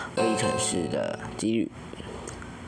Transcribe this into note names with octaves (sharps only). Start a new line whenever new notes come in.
A2 F#3 C5
C5